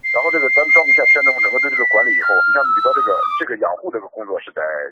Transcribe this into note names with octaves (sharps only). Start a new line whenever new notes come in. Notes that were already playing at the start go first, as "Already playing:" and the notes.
C7
B6
F6
E6
D#6
D6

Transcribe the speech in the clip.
然后这个咱们张北县县政府整个对这个管理以后，你像里边这个这个养护这个工作是在。